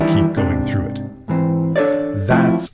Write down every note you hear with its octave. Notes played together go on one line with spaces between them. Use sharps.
D#3 E3 G3 D4 E4
G#2 C3 D4
G#2 E3 C4
D4 A4 A#4 C#5 D5
F3 A3 C4 E4 F4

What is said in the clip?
keep going through it. That's